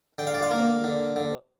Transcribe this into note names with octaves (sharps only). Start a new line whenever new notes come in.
D3 G5
F5
D5
F5
A#3
D3
D3